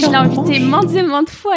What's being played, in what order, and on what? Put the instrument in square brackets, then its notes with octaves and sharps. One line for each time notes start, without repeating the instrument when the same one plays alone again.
[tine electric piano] B2 E3 F#3 G#3 D4 F4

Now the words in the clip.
Je l'ai invitée maintes et maintes fois.